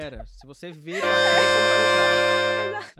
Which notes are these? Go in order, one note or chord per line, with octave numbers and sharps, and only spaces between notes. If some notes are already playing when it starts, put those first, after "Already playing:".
G#2 F4 C5 D5